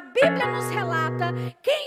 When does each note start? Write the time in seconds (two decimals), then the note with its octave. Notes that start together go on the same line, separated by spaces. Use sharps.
0.22 F3 C#4 D4 A4 C#5
0.40 B2 F#4 G#4 A#4 G#5